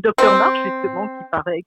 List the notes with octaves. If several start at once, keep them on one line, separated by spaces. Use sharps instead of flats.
C4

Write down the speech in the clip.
docteur March justement qui paraît,